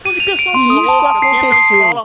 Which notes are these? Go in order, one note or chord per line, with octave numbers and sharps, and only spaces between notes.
D#7
F7
D7
C6
D#6
A5
C7
C7
C7